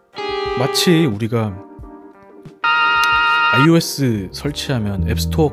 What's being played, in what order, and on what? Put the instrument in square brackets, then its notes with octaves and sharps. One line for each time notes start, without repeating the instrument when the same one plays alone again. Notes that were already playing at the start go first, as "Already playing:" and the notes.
[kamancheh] G4 [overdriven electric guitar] G#4
[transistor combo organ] A#5 D#6 F6
[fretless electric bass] E2